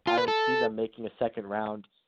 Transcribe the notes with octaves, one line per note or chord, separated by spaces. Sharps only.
F4
B4
A4